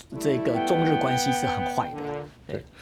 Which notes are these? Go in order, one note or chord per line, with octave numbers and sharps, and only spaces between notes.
G3 A3 E4
B3 G5
A#2 D3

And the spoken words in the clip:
这个中日关系是很坏的。对，